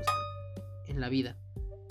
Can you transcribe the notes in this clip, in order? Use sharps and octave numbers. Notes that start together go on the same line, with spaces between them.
D#6